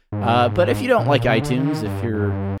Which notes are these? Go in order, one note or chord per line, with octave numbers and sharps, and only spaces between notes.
G#2
G2
G#2
A#2
C3
A#2
C3
D3
D#3
G2
G2